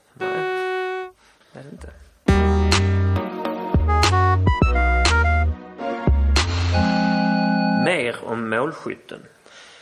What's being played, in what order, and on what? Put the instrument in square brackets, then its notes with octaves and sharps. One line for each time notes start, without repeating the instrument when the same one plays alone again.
[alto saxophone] F#4
[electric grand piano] G3
[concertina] G#4
F#4
B5
E6
F5
A#4
F5
[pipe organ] F3 G#3 C4 G#5 F#6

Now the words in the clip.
nej. Jag vet inte. Mer om målskytten.